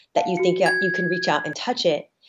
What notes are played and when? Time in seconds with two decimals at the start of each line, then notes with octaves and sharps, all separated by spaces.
0.17 F5 F#5 A5
0.37 F#4 C#7
0.66 G#6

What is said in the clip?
that you think uh, you can reach out and touch it.